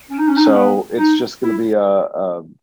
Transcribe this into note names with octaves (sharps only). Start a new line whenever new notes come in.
C#4
D#4
C#4
D#4
C#4
B3
D#4
E4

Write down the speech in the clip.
So it's just going to be a, a